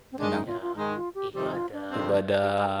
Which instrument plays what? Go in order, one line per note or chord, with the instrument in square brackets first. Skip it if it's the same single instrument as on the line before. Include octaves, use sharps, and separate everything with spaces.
[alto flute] C4
[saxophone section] G#2 D#3 G#3 [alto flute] D4
[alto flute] D#4
F4
F4
[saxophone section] G#2 D#3 G#3 [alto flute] D#4
[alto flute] F4
G4
[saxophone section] F2 C3 D#3 G3 C4 [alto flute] G4
[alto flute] F4
D4
[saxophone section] F2 C3 D#3 G3 C4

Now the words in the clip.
tentang Ya, ibadah, ibadah,